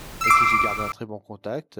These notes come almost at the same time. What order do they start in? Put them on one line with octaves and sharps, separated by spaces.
E6 C7 D7 D6